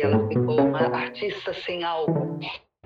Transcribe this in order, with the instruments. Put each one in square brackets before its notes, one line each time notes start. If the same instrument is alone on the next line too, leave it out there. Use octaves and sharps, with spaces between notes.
[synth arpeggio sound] G#2
A2
B2
C#3
B2
E3
D3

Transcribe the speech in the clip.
ela ficou uma artista sem álbum.